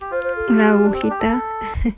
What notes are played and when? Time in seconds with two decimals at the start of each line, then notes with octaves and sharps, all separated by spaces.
0.01 G4
0.11 F4 C5
0.24 C5
0.36 A4
0.47 G4
0.83 D4
0.93 C4
1.02 D4
1.10 G4
1.20 A4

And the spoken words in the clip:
la agujita